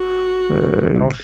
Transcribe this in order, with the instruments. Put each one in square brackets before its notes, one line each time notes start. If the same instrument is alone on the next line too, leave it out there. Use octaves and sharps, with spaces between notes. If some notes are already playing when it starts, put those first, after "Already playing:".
Already playing: [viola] F#4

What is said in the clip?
eh, il Roche.